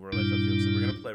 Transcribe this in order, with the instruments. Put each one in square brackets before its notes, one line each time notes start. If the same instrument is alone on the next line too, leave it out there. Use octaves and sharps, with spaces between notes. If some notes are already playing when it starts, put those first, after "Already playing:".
[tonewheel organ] G2 A#2 G3 D4 E4